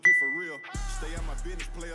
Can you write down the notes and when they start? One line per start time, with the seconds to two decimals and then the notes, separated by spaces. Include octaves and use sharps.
0.05 B6